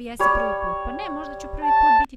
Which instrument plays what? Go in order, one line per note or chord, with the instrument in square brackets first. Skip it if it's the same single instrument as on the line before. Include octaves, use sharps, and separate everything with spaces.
[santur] G3 C#5
[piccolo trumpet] A5